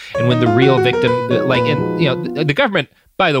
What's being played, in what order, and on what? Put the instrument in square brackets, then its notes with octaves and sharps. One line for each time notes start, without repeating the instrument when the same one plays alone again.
[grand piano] D#3 [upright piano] C#5
[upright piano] D#4
[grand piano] F#3 B3
[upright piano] F4
[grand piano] D#3 [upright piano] F#4
[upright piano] F#4
[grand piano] F#3 B3
[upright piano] A#4
[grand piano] A#2 [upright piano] B4
[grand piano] F3 G#3 D#4 F#4 [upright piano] C#5
[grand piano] A#2 [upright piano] B4
[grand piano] F3 G#3 D#4 F#4
F3
B3 F4